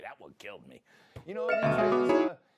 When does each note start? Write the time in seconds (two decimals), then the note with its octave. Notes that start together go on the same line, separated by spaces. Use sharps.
1.34 B4
1.49 D#5 E5 F6 C#7 E7
1.62 D2 B2 D3 D#5 E5 A5
1.78 G#3 F#4 G#4 C#5 E5
1.92 B3 D6
2.09 D#4 E4 G#4 C#5 A#5